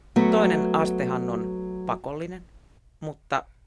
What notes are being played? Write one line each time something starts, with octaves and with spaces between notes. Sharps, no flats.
F#3 A3 B3